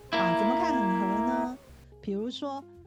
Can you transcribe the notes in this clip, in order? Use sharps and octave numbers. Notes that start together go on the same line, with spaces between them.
A#3 E4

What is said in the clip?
啊？怎么看很合呢？比如说，